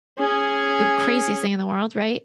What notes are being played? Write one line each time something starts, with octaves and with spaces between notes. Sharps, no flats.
C#4 G#4